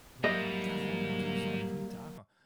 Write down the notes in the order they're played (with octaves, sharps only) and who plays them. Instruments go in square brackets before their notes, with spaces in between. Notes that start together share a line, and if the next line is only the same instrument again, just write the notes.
[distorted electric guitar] G#2 [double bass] F#3 A#3 [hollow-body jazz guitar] G3 E5 [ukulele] D#5